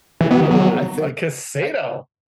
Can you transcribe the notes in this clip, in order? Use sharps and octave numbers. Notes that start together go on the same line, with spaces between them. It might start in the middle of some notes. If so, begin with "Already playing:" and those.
E3
B3
D#3
F#3